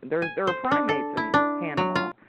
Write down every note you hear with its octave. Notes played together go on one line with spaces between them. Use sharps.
G#5
C5
D4
A4
E4
D4
F#3
F4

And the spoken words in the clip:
There, there are primates in Panama.